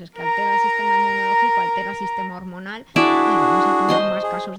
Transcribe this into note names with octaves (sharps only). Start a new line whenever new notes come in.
A#4 A#5
D4 E4 F#4 G#4 D5 E5
C5 D#5 C6
G#4